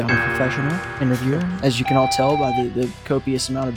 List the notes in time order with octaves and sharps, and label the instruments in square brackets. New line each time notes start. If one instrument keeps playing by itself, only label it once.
[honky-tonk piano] D#2 A#2 G6 [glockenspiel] G#6 C#7 E7
[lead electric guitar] G5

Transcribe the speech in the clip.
I'm a professional interviewer, as you can all tell by the, the copious amount of